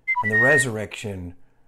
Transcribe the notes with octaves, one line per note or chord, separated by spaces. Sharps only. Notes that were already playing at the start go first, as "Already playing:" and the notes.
C7
B5
B6
A#6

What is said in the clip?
and the resurrection